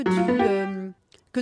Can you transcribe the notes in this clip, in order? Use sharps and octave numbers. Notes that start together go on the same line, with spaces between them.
F#3
F4
B3
G4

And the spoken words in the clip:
du que